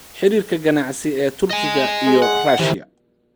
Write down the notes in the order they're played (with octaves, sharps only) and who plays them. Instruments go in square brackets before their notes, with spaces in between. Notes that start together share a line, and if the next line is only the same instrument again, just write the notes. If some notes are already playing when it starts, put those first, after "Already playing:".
[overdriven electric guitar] D#5 G#5
[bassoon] G#3
[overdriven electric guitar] F#5
[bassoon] C3 [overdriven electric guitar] D#3 E3